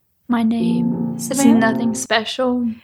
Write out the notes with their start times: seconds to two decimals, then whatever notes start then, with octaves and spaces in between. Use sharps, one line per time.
0.60 F3
0.71 D3
0.81 C3
0.91 A#2 D3
1.41 C3
1.51 C3
1.61 A#2
1.71 A#2